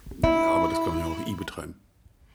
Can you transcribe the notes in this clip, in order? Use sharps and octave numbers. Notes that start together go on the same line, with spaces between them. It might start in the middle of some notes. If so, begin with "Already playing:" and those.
E4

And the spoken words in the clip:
Ja, aber das kann man ja auch i betreiben.